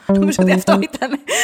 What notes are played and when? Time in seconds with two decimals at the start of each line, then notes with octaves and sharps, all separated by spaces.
0.09 G3
0.39 F#3
0.68 G3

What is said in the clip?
Νομίζω ότι αυτό ήταν.